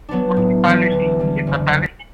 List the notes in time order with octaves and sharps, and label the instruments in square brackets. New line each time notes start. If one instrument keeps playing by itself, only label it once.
[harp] F#3 B3 D4
A2
E3 G3 B3 D4
D2
D3 G3
F#1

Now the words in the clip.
municipales y, y estatales,